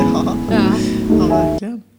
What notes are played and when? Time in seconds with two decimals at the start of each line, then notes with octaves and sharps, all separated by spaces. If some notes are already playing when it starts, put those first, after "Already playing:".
Already playing: A1 G#2 E3 G#3 B3 G#5 B5
0.48 A2 F#3 B3 D#4
1.09 D#2 D#3 A3 D#4
1.30 E5 G#5